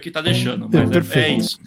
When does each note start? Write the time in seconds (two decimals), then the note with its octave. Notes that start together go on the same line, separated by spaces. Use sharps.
0.27 B2 F#3 B3
0.78 G#2 F3 A3 C4
1.29 F3 A3 C4